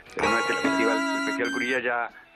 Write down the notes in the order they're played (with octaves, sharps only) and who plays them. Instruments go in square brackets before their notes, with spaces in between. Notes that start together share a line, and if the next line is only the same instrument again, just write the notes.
[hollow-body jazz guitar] A#4 C5 G#5 [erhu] C#6 [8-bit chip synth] F6 B6
[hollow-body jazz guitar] C#4 [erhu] E4
[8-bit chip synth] G6